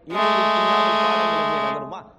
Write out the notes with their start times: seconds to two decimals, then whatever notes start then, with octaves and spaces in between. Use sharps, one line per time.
0.12 G#3 A3